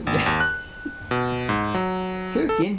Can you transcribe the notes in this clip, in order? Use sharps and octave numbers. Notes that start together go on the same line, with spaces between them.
G#1
D#2
F#6
B2
G#2
F#3
A4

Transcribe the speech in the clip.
ugye? Főként